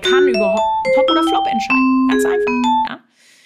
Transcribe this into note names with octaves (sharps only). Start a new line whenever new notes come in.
F#4
E5
A5
C5
E4
G5
C4
G#4
B3
A5